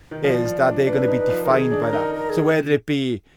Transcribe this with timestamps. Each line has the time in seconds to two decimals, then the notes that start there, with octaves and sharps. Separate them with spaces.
0.11 D#3
0.24 F3 D5
0.45 F3
0.65 D4
0.87 D4 B4
1.08 D#4
1.29 F3
1.44 A#4
1.50 D#3 G#4
1.72 D4
1.82 A#4
1.93 D#4
2.15 A#4
2.30 G#4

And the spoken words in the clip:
is that they're going to be defined by that. So whether it be,